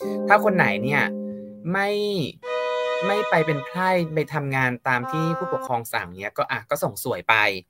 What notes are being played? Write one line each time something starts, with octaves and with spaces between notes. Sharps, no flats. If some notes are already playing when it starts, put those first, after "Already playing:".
G#3 D4 G4 C5
B4 D#5
C4